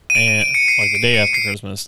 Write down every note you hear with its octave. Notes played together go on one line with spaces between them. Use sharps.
D#7
D7
D#7
D7
C#7
C7
C7
D7
C#7
C7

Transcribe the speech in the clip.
and like the day after Christmas,